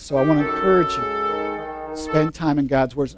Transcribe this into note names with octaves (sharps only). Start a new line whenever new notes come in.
D#3
G4
F#2 A4
F#2
G#3
D#3
D#3
D#3
A4